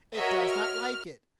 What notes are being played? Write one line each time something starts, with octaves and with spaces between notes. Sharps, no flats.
F#4 A#4 C#5 D#5 E5
F6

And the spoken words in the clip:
It does not like it.